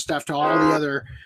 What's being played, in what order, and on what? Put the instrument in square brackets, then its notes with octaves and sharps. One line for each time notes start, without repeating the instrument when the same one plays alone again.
[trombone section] C#2 C#3 G#3 C5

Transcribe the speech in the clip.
stuff to all the other